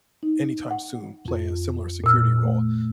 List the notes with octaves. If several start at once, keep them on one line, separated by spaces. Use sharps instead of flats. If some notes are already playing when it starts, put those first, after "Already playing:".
D#4
F#5
F2
A#2 E6 F6
A3